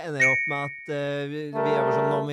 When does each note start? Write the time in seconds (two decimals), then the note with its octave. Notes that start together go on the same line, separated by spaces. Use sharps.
0.20 A#6 C#7 D7
1.55 G3 A3 A#4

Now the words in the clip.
ender det opp med at uh, vi- vi er bare sånn nå må